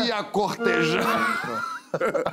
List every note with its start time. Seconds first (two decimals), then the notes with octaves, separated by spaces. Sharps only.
0.59 A#3 F5
0.94 A3 E4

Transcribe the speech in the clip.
Ia cortejar.